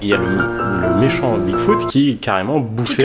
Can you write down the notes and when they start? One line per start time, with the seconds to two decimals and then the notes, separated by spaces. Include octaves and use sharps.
0.12 A#2 F6
0.26 G6
0.36 A#2 F6
0.59 A#2 E6
0.83 E4
1.06 F3
1.29 F3
1.53 A#2 E6
1.69 C6